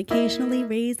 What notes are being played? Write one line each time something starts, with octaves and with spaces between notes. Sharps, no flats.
A#3 E4 D#5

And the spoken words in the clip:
occasionally raise